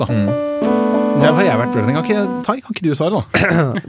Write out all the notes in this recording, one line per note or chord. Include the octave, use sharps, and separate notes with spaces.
D4
D4
A3
B3
D4
B3
B3